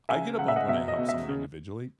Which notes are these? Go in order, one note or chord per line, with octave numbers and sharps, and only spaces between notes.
C#2 E5 G#5
C#2 F#5
E5
D#5 F#5
B2 E5
D#5
B2
E5
C#3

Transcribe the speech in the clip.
I get a bump when I help someone individually.